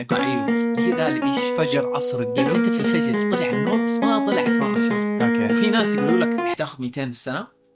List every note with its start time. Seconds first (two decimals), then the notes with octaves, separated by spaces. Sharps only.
0.12 B3
0.19 C#4
0.48 A#3
0.77 A#3
0.92 B3
1.07 D#4
1.22 C#4
1.37 B3
2.38 C#4
2.46 B3
2.55 A#3
2.79 G#3
2.84 A#3
3.14 G#3
3.33 B3
3.53 G#3
3.67 B3
3.72 A#3
4.02 C#4
4.32 B3
4.46 A#3
4.61 G#3
4.76 A#3
4.91 G#3
5.20 A#3
5.49 A#3
5.79 G#3
5.98 B3
6.09 A#3
6.38 F4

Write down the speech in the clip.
أتوقع إيوه. هي ذا اللي بيش فجر عصر الدلو. أنت في الفجر طلع النور بس ما طلعت مرة الشمس. okay. وفي ناس يقولوا لك حتاخذ 200 سنة.